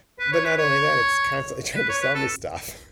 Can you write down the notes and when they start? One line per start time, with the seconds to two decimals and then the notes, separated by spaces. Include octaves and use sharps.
0.19 B4
0.32 C#5
0.45 B4
0.58 C#5
1.76 B4
1.89 C#5
2.02 B4
2.15 A4